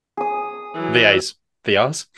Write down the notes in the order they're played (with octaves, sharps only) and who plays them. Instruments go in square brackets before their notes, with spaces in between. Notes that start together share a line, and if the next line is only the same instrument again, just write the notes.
[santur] G#4 D#6
[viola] E3 F#3